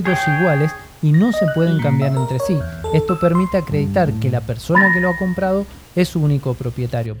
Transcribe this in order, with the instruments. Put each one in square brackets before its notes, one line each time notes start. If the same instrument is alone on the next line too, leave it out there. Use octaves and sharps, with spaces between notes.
[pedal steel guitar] G#4 C#5 G5
[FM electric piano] A#6
D#5
F#6
F#3
A#2
E5
A#4
C#5
E2
A4
E6
C6
[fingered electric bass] G2
A2
[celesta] B5 A6 A#6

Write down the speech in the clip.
dos iguales y no se pueden cambiar entre sí. Esto permite acreditar que la persona que lo ha comprado es su único propietario.